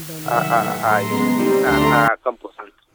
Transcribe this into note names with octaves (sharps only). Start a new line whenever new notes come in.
C3 D#3 F#3 E5 F#5
A2 E3 A3
A2 F#3 A3 A#5 C6
C#3 F3 G#3 B3
A#2 G3 C4 D#4
D2 D3 F3 A3 D4 A#5 C6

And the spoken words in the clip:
a, a, a, este, a, a Camposanto.